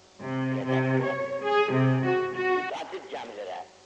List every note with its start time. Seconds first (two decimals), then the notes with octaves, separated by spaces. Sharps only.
0.21 C3
0.63 C3
1.03 C#5
1.42 G#4
1.72 C3
2.04 F#4
2.35 F#4